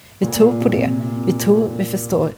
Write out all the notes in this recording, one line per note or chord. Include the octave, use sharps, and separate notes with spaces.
A#2
C3
C3